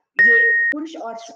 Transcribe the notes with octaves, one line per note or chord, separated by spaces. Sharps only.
A#6